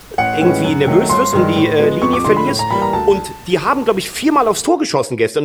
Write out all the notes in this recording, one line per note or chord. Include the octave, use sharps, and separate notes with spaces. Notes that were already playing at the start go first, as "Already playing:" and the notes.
A1 F#5
A2 E3 G#3 C#4
F#2
D#3 F#3 A3
G1 C6
G2 D#3 G#3
A2
F3 G#3 B3
F2 C#6
D6
D3 F3 G#3 C6
B5
A2
A#5
E3 G3 A#3 B5
A#5
D2 A5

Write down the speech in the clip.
irgendwie nervös wirst und die äh, Linie verlierst. Und die haben, glaube ich, viermal aufs Tor geschossen gestern.